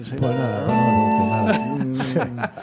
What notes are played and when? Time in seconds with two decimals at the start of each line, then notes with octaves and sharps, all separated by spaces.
0.22 D#4 A#4 B4 F5
0.69 A3 D4 F#4 A5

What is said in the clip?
Pues nada, pues no me preguntes nada. Mm,